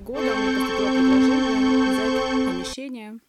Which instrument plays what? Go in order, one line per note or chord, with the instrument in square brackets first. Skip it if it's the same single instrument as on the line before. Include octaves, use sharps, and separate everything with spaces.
[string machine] C4 A4 C#6 G6